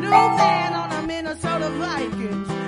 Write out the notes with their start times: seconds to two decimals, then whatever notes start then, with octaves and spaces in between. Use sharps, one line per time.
0.12 F#5 G5 A5 A#5 D6
0.39 E5 G#5 D6